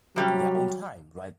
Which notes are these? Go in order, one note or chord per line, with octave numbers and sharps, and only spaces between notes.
C3 F#3 G3 C#4